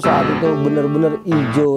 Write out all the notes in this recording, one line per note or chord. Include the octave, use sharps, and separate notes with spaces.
G1 F2 B2 G#3 E6
A3 G4
A#1 A2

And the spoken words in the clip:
saat itu benar-benar hijau